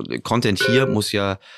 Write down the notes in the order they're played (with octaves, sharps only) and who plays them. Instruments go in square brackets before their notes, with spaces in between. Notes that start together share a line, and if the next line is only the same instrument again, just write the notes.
[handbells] G4 G#4 C5 [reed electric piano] F#6